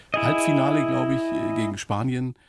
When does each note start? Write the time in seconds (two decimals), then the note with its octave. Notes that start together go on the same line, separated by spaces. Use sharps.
0.14 E4 G#4 D#5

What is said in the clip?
Halbfinale, glaube ich, gegen Spanien,